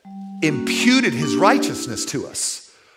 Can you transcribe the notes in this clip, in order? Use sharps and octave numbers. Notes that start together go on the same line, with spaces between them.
G3
A#3 C#4 F#4
A#3
D4 G4
E4